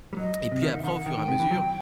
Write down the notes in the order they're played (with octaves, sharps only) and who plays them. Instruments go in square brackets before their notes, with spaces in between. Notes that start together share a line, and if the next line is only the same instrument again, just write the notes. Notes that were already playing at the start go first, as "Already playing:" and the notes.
[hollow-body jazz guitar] G3
[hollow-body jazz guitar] F#3 [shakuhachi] D#5
[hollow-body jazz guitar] C3
[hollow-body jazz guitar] D#3 [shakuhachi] E5
[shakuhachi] F#5
[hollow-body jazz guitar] D#3 [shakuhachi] F#5
[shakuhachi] F#5
[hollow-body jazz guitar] D#3 [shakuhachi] G5
[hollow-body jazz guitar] D#3
C3
E3
F#3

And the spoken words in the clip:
Et puis après, au fur et à mesure,